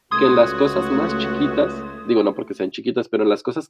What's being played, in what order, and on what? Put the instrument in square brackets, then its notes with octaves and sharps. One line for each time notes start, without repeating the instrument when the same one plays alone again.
[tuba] C#2 [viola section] A3 [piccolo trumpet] F#4 [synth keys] C6 D#6 G#6